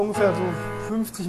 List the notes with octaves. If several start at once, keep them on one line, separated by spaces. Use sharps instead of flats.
A2 E3 G#3 G#4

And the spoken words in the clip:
ungefähr so 50